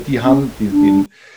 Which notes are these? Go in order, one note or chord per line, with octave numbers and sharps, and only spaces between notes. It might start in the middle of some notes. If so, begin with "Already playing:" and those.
C#4
D4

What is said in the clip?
Die haben die, den,